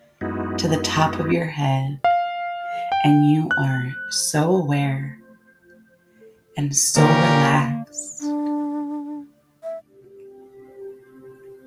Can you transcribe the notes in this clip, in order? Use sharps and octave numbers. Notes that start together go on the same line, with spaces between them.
F#2 G#3 B3 D#4 E4 F#4
F5
G5
F#6
A#2 D3 A#3 C#4 G4 A#4
D4
E5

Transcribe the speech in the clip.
to the top of your head, and you are so aware and so relaxed.